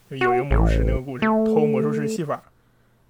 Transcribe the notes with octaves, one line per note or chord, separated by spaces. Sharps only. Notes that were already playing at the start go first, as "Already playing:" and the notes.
F#4
A1
A3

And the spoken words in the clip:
就有一个魔术师那个故事，偷魔术师戏法，